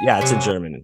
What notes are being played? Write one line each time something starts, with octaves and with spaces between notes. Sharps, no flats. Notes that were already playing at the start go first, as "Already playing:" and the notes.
Already playing: G#5
C3 F#3 A#3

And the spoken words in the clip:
Yeah, it's in German.